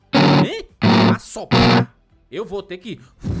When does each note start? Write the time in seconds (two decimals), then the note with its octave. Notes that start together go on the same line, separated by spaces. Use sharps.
0.15 D3 F#3 A#3 C#4
0.83 A2 F#3 A#3
1.52 B2 F#3 A#3